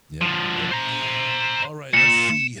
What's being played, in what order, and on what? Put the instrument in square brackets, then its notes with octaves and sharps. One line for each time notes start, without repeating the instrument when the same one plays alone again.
[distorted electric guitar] D3 F3
C5 A#5
[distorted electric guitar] A#2 [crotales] C#7 E7